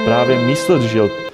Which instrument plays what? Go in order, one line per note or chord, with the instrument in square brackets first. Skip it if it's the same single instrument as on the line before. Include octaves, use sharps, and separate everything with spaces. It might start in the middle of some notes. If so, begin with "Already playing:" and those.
Already playing: [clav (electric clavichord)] A3 [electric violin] C5
[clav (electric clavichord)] E3
[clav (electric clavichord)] E3 [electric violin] C5